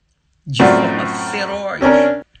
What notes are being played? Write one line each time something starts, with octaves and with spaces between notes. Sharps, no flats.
F#2 A2 C4 F4 F#4 D5
C3 C#4 D4 A#4